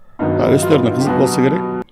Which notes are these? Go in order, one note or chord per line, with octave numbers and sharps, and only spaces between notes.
G2 D#3 F#3 B3 D#4
F4
G4
B2 F#3 B3 F#4